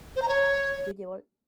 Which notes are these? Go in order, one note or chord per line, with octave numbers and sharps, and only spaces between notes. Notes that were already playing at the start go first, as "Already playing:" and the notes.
C5
A#5
C#5